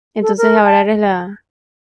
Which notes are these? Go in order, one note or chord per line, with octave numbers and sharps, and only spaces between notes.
A4
A#4
A5